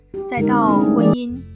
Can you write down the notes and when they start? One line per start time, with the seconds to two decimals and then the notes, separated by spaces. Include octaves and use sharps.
0.14 G4
0.37 D3 G#3 D#4 A#4
0.51 C4
0.66 G#3 A#3 C4 D4 E4 G#4
0.79 G3 A3 C#4 D#4
0.98 E3 G#3 G#4 A#4 D5